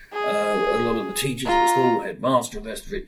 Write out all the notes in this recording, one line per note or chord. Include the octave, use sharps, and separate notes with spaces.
G#4
F4 A#5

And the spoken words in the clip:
uh, a lot of the teachers at the school, headmaster, and the rest of it,